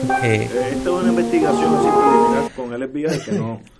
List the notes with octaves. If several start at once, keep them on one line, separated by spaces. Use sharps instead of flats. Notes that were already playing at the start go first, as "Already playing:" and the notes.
Already playing: C4
G4 G5
G4
G4
G4
C4
G4
A#3
A#3
F4
G4
A#3 G#4
G4
A#3
G4
F4 G#4
F4 G#4
A#3 A#4
G#4
A#3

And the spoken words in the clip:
eh, Eh, esta es una investigación así preliminar con el FBI que no,